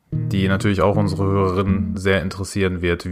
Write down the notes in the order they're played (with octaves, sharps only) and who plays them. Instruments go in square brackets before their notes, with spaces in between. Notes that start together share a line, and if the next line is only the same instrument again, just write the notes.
[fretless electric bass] A#2 D#3
D#3
F2 F#3 G#3 A3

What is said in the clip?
die natürlich auch unsere Hörerinnen sehr interessieren wird.